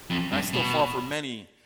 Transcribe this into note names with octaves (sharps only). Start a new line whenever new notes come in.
F2
G2
B2